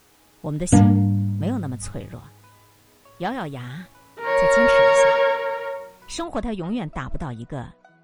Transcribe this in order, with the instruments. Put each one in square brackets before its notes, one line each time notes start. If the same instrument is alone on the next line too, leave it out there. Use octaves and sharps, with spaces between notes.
[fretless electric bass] G#2 G3 A#3 D4
[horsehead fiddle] A#4 C#5